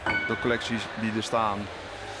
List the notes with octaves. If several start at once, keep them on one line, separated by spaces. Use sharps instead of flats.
F#6 C#7